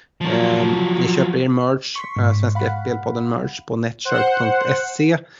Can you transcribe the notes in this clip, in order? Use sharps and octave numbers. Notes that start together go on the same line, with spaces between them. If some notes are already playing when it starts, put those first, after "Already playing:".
F3 F#3
C6 C#6 B6
G#2
F5 F#5 B5
C5 F#5